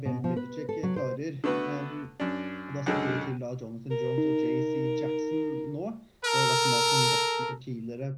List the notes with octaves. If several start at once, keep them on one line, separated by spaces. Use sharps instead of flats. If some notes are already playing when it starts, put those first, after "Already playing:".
B2
F3
B4
A4
F#3
C5
D3 A3 B3 F#4 B4
F#2 D4
C#2 F#2 D3 G#3
A#4
D#4
A4 A#4